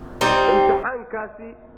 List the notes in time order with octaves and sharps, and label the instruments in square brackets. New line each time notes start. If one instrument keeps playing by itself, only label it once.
[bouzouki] G3 C4 D#4